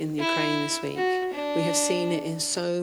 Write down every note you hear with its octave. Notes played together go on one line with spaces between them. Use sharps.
E4
F#4
D4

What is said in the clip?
in the Ukraine this week. We have seen it in so